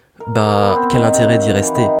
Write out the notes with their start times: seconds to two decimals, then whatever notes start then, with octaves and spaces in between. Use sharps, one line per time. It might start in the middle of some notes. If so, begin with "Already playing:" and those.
0.20 A#4
0.44 A#4
0.62 B3
0.76 C4
0.94 D#3
1.14 C3
1.27 F#3
1.42 F5
1.62 E3
1.75 D#3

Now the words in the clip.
bah quel intérêt d'y rester?